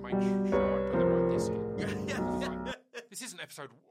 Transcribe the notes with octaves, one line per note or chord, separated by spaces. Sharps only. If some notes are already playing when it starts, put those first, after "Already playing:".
Already playing: C2
B2 G3
C2 B4 C#5
C3 F3 A#4 C5
A1 G#4 A#4
G2 D3
B1